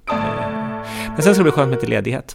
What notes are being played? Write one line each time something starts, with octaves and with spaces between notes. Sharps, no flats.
A2 D5 A5 D#6 D7
F#4 A#4